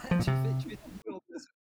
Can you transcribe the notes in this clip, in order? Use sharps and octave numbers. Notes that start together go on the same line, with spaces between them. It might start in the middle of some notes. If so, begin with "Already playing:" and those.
F3
A#2
C3